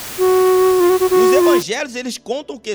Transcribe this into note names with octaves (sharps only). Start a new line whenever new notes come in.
F#4
F4
F#4
F#4
F#4
F4